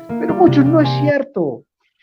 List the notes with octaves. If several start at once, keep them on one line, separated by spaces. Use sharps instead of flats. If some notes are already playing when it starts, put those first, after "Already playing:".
Already playing: E4
A#3
G3
C3
G3
C4 G#5